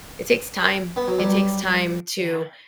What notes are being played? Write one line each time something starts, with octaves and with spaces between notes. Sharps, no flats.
B3
F#3
G3